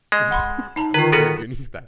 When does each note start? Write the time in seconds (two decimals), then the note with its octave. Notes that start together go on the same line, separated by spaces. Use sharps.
0.12 G#3 D#5
0.31 F#5 B5 C6
0.76 D#4 A5 A#5
0.94 D3 D#3 F4 B4
1.12 B3 F#4 G#4 A4 B4